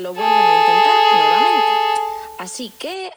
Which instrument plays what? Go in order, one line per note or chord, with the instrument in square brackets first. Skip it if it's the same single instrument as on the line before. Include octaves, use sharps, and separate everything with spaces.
[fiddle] G#4 A4